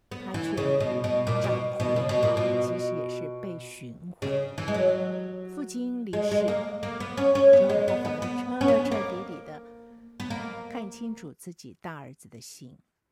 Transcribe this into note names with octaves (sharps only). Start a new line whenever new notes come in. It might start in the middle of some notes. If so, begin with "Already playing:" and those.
B3
E3
C#3
B2
B2
A#2
B2
B2
C#3
B2
A#2
B2
C#3
E3
G#3
F#3
G#3
G#3
A#3
A#3
B3
C#4
C#4
B3
G#3
B3
B3
B3
C#4
B3
A#3
B3
A#3